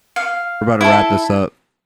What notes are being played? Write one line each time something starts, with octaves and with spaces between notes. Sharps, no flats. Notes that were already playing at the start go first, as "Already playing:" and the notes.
F5
E4 A4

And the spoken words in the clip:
we're about to wrap this up.